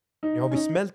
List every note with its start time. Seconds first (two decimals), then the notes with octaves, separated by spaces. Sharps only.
0.23 D#4
0.51 C#4
0.55 D#4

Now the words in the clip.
Nu har vi smält